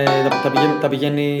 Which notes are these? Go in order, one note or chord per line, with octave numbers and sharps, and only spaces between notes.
F#4 A4
G4 B4
G4 B4